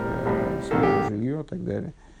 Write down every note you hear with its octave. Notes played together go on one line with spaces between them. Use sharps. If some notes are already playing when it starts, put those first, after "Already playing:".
Already playing: A1 A2 G3 C4 A#4
A1 A2 G3 C4
C2 C3 D#3 A#3 A4
G4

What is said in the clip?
свое жилье и так далее.